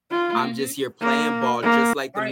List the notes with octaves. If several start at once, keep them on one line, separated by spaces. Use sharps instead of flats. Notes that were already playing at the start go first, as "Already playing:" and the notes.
F4
A#3
A#3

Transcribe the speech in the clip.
Mm-hmm. I'm just mm-hmm. here playing ball just like the right.